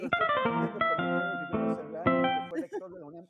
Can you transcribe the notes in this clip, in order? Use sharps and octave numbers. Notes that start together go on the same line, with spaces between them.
F5
E5
D5
C5
E3 A#3 A#4
E5
F3 C4 F5
E3 A3 C4
F3 C4 E5
G5